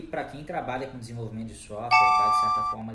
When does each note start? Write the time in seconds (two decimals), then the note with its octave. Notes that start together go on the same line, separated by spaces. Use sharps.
1.91 F#5 A5 D6 C#7